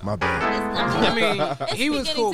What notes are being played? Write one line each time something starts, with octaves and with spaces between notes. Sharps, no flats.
C#4 G4 G#4 A#4 B4 D5
G#3 A3 B3 E4 A4
F3 G#3 A#3
E2 A2 D3